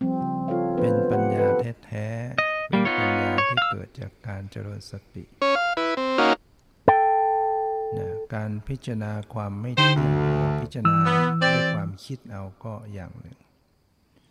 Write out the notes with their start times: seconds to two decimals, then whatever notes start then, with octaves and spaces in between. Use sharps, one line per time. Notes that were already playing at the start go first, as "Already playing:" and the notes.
0.01 F3 G3 C4
0.21 C#3
0.48 F4 A4 C#5 F5
0.78 E3 B3 D4 B4 C5
1.12 G4 F#5
1.37 A4 B4
2.38 D#5
2.73 G3 A#3
2.85 B3 D#4 F4 C#5
3.38 C#5
3.57 F5 E6
5.42 C#4 C#5
5.55 F5
5.77 E4 B4
5.97 C4
6.18 A#3 C#4 D#4 F#4 F5
6.88 A4 G5
9.78 D3 D#4 G4 C5
9.96 D2
10.85 E3 E6
11.06 B3
11.41 C4 G4 D5